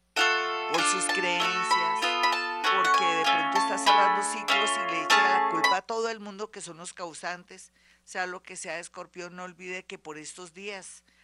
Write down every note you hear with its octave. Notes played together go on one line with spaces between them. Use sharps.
A3 F4 A4 F#5
G#5
D4 F4 A4 A5
A5
A3 D4 F#4 A4
B5
B3 F4 A4
B5
A5
A3 C#4 F#4
F#5
G#5
A3 C#4 F4
A5
A3 D4 G#4 B5
A3 C#4 F4
A3 C#4 G#4 A5
B5